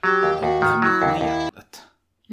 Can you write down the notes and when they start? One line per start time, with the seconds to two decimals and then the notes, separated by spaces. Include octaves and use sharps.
0.03 F#3 G4
0.23 D#2
0.43 D#2 F#4
0.62 D#3
0.82 F#3 E4
1.02 D#2
1.13 D#4
1.21 D#2 E4